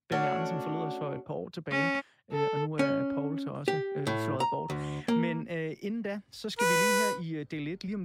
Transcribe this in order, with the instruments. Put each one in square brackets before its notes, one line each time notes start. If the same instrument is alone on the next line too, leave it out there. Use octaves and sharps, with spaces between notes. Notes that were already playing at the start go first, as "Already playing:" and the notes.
[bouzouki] A3 C#4 D4 F#4
[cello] C#4
[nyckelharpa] A4
[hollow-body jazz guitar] C#4
G4
A2
A#5
D2
A#3
[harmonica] B4